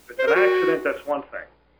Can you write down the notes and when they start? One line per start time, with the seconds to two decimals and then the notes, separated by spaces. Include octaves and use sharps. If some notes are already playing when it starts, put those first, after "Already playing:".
0.19 C5
0.27 A#4
0.35 F#4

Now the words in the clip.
If it's an accident, that's one thing,